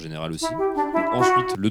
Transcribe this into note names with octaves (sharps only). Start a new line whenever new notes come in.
E4
G4
D4
E4
F#4